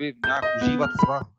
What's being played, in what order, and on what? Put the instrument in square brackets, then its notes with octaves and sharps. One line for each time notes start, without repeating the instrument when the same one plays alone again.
[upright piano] G6
D#5
B3
F6
B5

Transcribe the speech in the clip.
nějak užívat svá